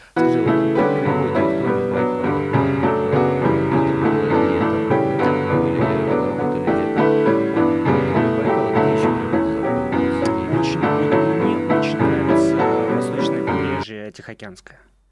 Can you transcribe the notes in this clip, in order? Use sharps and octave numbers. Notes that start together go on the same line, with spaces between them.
E3 B3 F#4 B4
C#3 E3 A3 E4
D3 G3 C#4 G4 B4
G2 D3 F#3 B3
E3 G3 C#4 E4
B2 G3 B3
F#3 B3 D4
G2 D3 G3
F#2 C#3 G3
F#3 A3 D4 A4
C#3 F#3 B3 D4 F#4
F#2 C#3 E3 G3
E2 C#3 E3 G3 C#4
E2 D3 A3
F#2 E3 B3 D4 A4
G2 E3 A3 D4
C#3 E3 G3 C#4 G4
G2 D3 F#3 B3
E2 C#3 E3 B3 D4
E2 C#3 F#3 A3 E4
F#3 B3 D4
D3 F#3 B3
E3 A3 D4 G4
D3 A3 E4 B4
A2 G3 C#4
G2 E3 B3 D4
F#2 C#3 G3 B3
B2 A3 E4
F#3 A3 E4 G4
G2 D3 F#3 A3 E4
E2 B2 A3
E3 A3 C#4
B2 F#3 C#4 G4
F#2 E3 B3
A2 F#3 C#4
E2 C#3 E3
G2 D3 A3 D4 A4
A2 F#3 A3 C#4
G2 E3 B3
D3 A3 E4 B4
F#2 C#3 E3 G3
E3 G3 C#4 E4
A2 F#3 B3 F#4 A4
B2 G3 C#4
E3 G3 C#4
F#2 D3 G3